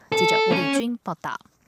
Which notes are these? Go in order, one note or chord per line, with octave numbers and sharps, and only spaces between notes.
A4
C#4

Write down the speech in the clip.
记者吴丽君报道。